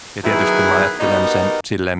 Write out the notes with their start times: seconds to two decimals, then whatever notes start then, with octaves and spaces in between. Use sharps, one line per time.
0.24 D#3 F#3 B3 E4 G#4
0.99 G3 B3 D#4 F#4 A#4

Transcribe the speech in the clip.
ja tietysti mä ajattelen sen silleen,